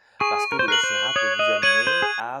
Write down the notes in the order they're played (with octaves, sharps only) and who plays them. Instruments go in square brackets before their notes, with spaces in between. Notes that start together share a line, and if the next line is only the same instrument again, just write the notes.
[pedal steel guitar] G#4 [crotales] C#6
[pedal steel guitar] A#4
C5
[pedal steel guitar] A#4 [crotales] F#6 C7 F#7
[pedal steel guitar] C5
[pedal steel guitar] C#5 [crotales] D#6
[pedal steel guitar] D#5
[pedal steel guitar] C#5 [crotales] G#6 D#7 F#7
[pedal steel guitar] C5
G#4